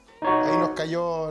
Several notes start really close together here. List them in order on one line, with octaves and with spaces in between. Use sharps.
D#4 C#5 F#4